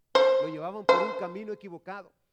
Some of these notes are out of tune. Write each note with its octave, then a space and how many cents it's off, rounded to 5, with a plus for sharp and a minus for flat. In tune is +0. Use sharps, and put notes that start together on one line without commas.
C5 +10
C5 -25